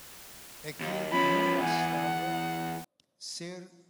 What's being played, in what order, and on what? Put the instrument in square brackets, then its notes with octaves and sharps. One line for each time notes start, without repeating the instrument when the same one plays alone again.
[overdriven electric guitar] D#2
[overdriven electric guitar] F3 C#4 [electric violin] B5
[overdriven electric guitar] E2 [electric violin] F#5 G#5
[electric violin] F#5